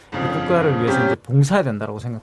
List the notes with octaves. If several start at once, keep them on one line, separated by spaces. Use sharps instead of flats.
G1 F2 C#3 F3 C4
C3 G3 C#4 G4